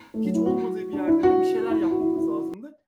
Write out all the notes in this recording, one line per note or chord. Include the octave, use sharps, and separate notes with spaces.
A3
F#3
E4
F#4
D4
E4
F#4
E4
E4
F#4
E4
E4